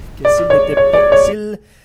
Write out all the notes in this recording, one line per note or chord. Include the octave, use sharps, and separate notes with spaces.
D5
C#5
C#5
D5
C#5